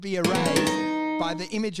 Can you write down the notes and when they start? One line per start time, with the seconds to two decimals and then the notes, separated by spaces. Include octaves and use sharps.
0.24 A#3
0.35 E3
0.46 C#4
0.56 D#3
0.67 D#4